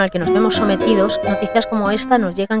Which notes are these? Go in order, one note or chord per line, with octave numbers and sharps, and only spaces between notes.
A3 B3 F#4
A#3 C4 D#4 F4 E5
E4 F#4 A#4 B4 C#5 D5
D#5
A4 C5 D#5 F5 G5
C4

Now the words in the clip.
al que nos vemos sometidos, noticias como esta nos llegan